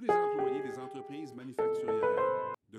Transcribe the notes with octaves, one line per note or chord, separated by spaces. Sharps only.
G#4
G4
A4
A4
B4
C5